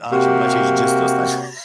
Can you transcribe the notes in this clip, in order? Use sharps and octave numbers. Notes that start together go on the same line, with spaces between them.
C3 A#3 F#4 G4